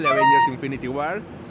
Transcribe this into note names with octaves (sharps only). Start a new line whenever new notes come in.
D6
E5
D#5
A#5